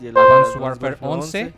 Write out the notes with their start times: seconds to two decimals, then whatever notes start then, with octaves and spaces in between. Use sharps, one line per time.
0.16 C5